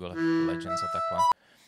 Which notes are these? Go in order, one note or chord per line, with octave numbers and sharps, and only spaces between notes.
E3
E5
B5